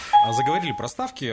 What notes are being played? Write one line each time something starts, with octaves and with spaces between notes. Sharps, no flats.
G#5